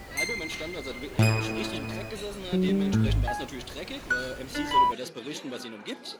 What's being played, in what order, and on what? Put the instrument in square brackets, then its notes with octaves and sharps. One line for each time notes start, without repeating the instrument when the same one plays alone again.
[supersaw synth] C7
A2 D#7
[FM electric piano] F#3
G3
A2
G#1
G#5
[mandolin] F#6
D4
B5